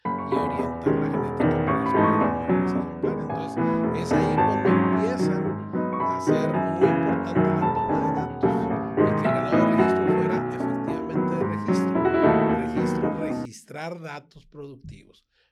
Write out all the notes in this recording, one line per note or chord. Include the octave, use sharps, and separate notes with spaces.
F#1 B5
C#6
E2 C#3 B5
B5
E2
D#3 G#3 C#4
E1
E2 D#3
A1 C#6
B5
G#2 E3 A3 D#4
C#6
E2
B2 F#3 C#4
E2
D#3 G#3 B3
A1 G#5
A2 E3 B3
E1
E2 D#3
G#1 A5
G#2 F#3 C#4
F#2
D#3 F#3
G#2
F#3 B3 D#4
C#6
F#2 B5
D#3 G#3 B3 D#4
F#2
C#3 E3
F#1
F#2 D#3 F#3
E1 A5
A5
E2 D#3 A3 C#4 G#5
A5
E1 F#5
D#2 C#3 F#3 A3
A1
G#2 D#3 G#3 D#4
B1 E5
A2 E3 B3 D#4
F#2 F#4
D#3 F#3 A3
B1
B2 A3 C#4
D#2 E4
D#3 F#3 B3
G#2
F#3 C#4
E1 E4
F#4
E4
D#2 D#3 A3 D#4
D#2
D#3 F#3 B3
C#2 D#4
D#4
B2